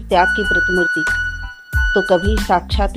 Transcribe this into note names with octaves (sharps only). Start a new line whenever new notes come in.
F#6
F#6